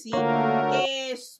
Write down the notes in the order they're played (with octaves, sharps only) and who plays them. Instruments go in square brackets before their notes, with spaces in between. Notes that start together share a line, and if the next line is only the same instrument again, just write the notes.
[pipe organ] D3 A3 A#4 [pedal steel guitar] A#3 [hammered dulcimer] F#4 C#5